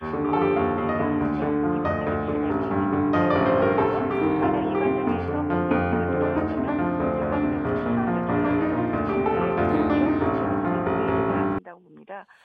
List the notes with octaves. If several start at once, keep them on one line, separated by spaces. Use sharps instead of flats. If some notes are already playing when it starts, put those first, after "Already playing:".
Already playing: D#2
D3
G4
F3 A4
G4
D#2 F5
D#2
D#5
D3
D2
D3
F3
D2 D#5
D2
D3
A1
G2
D3
F3 D#5
D5
A1
C5
G2
A#4
C2 A4
C3
G4
D#3
C2 F4
C2
G4
C3
F2
D3
F3
F2
F2
C4
D3
D4
D2 D#4
C3
D4
F3
D2 C4
D2
D4
C3
A#1
A#2
F3
A#1 D4
D4
A#1
D#4
A#2
F4
D2
G4
C3
A4
F3
G4
D2 F4
D#4
D2
D4
C3 D#4
A1
G2
F3
A1
A1
G2